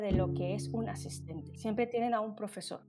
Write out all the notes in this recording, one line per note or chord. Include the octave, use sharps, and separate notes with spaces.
F2 C#3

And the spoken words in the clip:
de lo que es un asistente. Siempre tienen a un profesor,